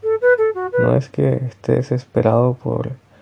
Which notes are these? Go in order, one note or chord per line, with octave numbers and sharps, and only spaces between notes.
A4
B4
A4
F#4
B4